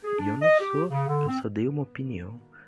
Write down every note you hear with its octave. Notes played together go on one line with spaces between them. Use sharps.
G#4
D4
D#5
G4
C#3
D3
C4